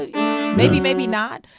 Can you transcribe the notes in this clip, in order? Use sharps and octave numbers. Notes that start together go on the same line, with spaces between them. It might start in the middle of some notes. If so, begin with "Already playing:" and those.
A3 D4
F#3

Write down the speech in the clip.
now, maybe, yeah. maybe not.